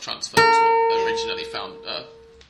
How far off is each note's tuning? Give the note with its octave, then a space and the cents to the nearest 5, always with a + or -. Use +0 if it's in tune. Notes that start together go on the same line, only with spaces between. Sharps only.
A#4 -35